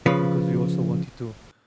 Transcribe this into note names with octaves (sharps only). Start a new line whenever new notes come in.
C#3 F3 B4